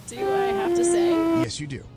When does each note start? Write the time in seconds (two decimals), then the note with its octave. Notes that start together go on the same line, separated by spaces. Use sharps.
0.19 G4
0.65 F4
1.12 E4